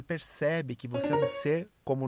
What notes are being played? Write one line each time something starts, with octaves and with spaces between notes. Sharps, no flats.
C#4
D4
A#4
C#5